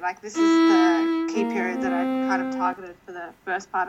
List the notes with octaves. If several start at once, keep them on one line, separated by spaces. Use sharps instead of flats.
E4
A#3
C4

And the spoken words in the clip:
Like this is the key period that I'd kind of targeted for the first part